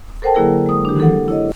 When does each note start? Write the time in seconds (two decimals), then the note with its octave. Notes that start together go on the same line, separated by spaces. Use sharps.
0.22 A4 A#4 C5 F#5 G5 A5
0.34 D3 F#3 A#3 E4 G#4 A#4
0.66 G#3 D#6
0.85 D4 G4
1.00 A4 F#5
1.28 E4 C#5 D#5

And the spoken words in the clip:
Mm.